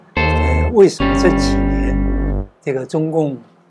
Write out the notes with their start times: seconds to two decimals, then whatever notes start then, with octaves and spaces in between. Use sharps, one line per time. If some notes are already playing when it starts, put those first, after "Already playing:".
0.17 D#2 A4 C5
1.00 G1 G3 C#4